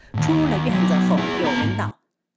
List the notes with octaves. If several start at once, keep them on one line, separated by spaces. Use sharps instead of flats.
D#2 G#2
B1 F#3
E4 G#4
B3 A#5
G#2